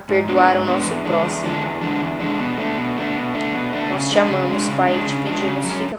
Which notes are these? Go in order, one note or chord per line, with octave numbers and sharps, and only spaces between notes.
G#2
G#3 B3 D4
G#2
G#3 B3 D4
E2
D3 G#3 D4
E2
D3 G#3 D4
E2
D3 G#3 D4
E2
D3 G#3 D4
B2
A3 D4
B2
A3 D4
B2
A3 D4
B2
A3 D4
C#3
G#3 D4
C#3
G#3 D4
C#3
G#3 D4
C#3
G#3 D4
C#3
F#3 C#4